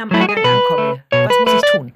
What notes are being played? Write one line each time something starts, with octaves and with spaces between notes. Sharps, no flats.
F#3 A3 E4
F#4
G#4
A4
B2 B4
A3
B2 C#5
B4
A3 B4
D5